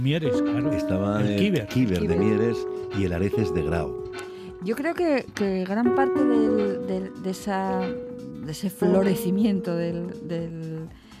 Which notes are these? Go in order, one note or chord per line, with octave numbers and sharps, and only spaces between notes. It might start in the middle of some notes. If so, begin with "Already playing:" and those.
B3
D4
D#4
G#4
F#4
G#4
F#4
F#4
D4
D4
B3
B3
G#3
A#3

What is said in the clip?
Mieres, claro. Estaba el Kiber. Kiber de Kiber. Mieres y el Areces de Grau. Yo creo que, que gran parte del, del- de, esa, de ese florecimiento del, del,